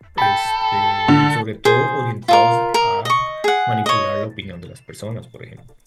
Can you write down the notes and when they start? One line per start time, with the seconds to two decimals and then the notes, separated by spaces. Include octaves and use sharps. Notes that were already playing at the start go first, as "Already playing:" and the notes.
0.18 A4 G5 A5 B5
1.08 D3
1.65 G#4 C5
2.28 F4 A4 A#4
2.74 A#4
3.05 D#5 C#6
3.44 G#4 F#5
3.86 C#5 D#5